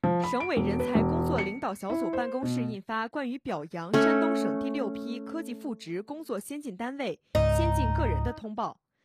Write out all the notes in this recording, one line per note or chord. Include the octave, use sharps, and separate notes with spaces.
F3
B5
D7
E1
B4
E1
C#7
E4
C5
B2
A3 C#4
C#2 G#2 D#4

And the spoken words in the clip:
省委人才工作领导小组办公室印发关于表扬山东省第六批科技赋值工作先进单位、先进个人的通报。